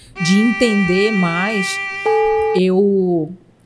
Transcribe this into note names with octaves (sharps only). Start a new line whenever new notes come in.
G4
A4 G#5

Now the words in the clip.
de entender mais eu